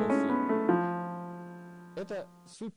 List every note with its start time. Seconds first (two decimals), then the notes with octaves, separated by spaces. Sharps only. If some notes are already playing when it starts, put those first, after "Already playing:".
Already playing: G#3 A3
0.10 C#4
0.29 B3
0.49 A3
0.69 F3